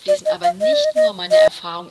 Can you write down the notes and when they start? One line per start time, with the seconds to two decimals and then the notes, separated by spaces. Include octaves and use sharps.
0.08 D5
0.26 D#5
0.43 F5
0.61 D#5
0.73 D5
0.84 D#5
0.96 D#5
1.31 D#5